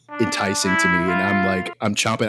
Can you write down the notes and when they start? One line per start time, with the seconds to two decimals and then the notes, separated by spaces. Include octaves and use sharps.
0.10 D4
0.64 E4
1.07 F4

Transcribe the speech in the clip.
enticing to me. And i'm like i'm chomping.